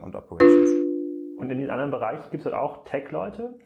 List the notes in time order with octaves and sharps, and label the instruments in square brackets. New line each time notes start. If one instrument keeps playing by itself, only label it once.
[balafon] D4 F4 B4